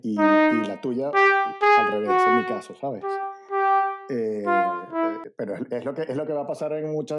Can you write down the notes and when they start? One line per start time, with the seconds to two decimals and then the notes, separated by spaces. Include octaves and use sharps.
0.19 D#4
1.15 G4
1.62 G#4
2.08 F#4
3.03 G4
3.51 G4
4.47 F4
4.93 E4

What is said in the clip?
Y, y, la tuya al revés, en mi caso, ¿sabes? Eh, eh, pero es, es, lo que, es lo que va a pasar en muchas